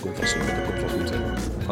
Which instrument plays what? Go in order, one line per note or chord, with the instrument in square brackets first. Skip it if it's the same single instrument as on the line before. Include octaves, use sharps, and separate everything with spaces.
[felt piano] G3 [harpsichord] A#3 [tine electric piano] G#6 B6
[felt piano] C2 F#5 C#7 [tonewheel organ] C#5 F#6